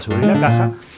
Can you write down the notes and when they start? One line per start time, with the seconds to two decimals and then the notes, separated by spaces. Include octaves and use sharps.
0.10 G2
0.22 G#3
0.34 D3
0.46 A#2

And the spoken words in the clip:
sobre la caja,